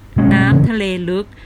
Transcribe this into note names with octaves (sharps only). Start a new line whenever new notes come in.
B2 G#3 C#4
C#3 E3